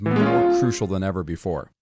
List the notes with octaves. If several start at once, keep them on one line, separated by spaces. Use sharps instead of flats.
E3
B3
G#3
C#4
F4